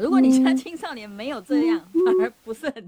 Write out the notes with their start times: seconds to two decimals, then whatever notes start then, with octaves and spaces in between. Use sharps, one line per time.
0.10 C4
1.50 D4
1.62 E4
1.95 E4
2.00 F#4